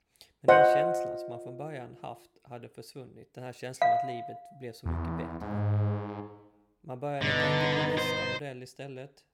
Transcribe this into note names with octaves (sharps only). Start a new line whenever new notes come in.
F4 C5 D#5 F#5
F5
E2
G#2
G1 G2 B2 D3 B3 D#4 D#5
C5